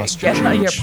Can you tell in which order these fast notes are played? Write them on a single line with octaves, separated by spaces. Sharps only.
F3 A#2 D3 G2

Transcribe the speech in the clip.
Posture get on your change.